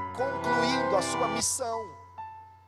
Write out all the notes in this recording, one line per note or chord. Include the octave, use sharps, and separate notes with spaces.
C3 E3 B4
B4
C5
C3 E3 D5